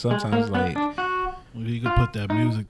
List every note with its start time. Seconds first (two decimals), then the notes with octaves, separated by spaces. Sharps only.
0.11 G#3
0.33 A#3
0.55 B3
0.76 D4
0.98 F#4
1.86 F4
2.30 D#4